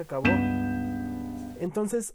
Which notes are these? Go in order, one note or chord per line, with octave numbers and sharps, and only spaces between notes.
C#2 G2 B3 G6 B6 E7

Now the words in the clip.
acabó. Entonces,